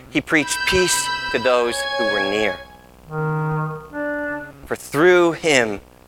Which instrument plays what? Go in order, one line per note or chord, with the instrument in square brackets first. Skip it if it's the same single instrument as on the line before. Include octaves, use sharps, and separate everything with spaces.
[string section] B5 E6 G6
C#5 G#5 G#6
[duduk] D#3
D4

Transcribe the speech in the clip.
He preached peace to those who were near. For through him,